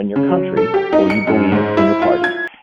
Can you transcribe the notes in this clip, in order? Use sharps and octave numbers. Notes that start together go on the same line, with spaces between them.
C#3
F#3
A4
G4
D#4
C#7
F#2
G#2
E4
F4
G#6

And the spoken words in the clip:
in your country or you believe in your party.